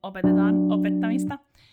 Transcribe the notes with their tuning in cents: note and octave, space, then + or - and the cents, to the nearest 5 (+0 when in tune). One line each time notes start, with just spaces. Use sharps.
F#3 +0 D4 +0